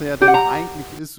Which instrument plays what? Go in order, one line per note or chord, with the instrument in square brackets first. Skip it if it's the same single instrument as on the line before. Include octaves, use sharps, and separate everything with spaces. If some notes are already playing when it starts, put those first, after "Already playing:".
[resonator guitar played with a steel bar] G4
F#5
A#5